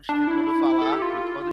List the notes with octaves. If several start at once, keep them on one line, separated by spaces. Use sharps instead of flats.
D4
E4
E4
A4
G4
F4